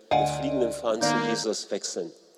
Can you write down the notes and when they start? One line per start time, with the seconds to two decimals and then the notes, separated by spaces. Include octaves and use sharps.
0.11 D2 D5 D#5 F5 F#5 G#5
1.01 D#3 A#3 B3 D5 G6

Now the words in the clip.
mit fliegenden Fahnen zu Jesus wechseln.